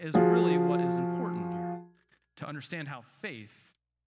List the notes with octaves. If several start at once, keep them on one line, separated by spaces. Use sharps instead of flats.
F3 F4 F#4 G#4